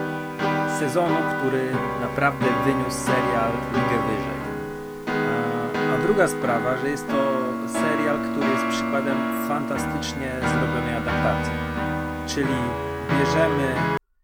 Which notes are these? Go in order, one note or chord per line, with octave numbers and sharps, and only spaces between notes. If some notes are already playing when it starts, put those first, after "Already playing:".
Already playing: D#3 G3 B3 G4 B4
D#3 G3 B3 G4 B4
D#3 G3 B3 G4 B4
C#2 B2 G3 C#4 G4
C#2 B2 G3 C#4 G4
C#2 B2 G3 C#4 G4
C#2 B2 G3 C#4 G4
D#3 G#3 B3
D#3 G#3 B3
D#3 G#3 B3
D#3 G#3 B3
A#2 A#3 C#4 E4
A#2 A#3 C#4 E4
A#2 A#3 C#4 E4
A#2 A#3 C#4 E4
D#2 D#3 G3 B3
D#2 D#3 G3 B3
D#2 D#3 G3 B3
D#2 D#3 G3 B3
E2 C#3 E3 G#3
E2 C#3 E3 G#3
C#3 E3 G#3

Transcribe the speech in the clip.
sezonu, który naprawdę wyniósł serial ligę wyżej. A druga sprawa, że jest to serial, który jest przykładem fantastycznie zrobionej adaptacji. Czyli bierzemy